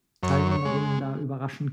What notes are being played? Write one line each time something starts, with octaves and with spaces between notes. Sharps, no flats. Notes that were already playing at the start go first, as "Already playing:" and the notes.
F#2 C#5
C#5
G#3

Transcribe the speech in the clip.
Teilnehmerinnen da überraschen